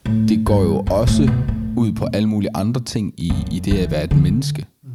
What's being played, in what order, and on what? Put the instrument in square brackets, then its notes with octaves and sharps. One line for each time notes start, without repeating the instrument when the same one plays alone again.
[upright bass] A2
G2
F#2
A2
B2
A2
F#2
E3
D3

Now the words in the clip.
det går jo også ud på alle mulige andre ting i, i det at være et menneske,